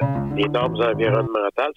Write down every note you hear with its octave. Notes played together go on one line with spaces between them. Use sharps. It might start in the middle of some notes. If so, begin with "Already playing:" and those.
C#3
C#2
D3
A1
G#1
C3